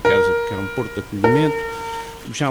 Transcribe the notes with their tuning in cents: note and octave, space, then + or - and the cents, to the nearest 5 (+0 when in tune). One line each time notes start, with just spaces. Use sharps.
A#4 +10
A#4 -35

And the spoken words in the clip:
casa, porque era um porto de acolhimento, já